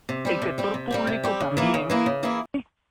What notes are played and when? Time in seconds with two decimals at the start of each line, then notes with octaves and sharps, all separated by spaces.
0.09 C3
0.25 G3 C4 G4
0.42 C3
0.58 G3 C4 G4
0.74 C3
0.91 G3 C4 G4
1.07 C3
1.24 G3 C4 G4
1.40 C#3
1.57 E3 A#3 E4 G#4
1.74 C#3
1.90 E3 A#3 E4 G#4
2.06 C#3
2.23 E3 A#3 E4 G#4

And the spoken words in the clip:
el sector público también, el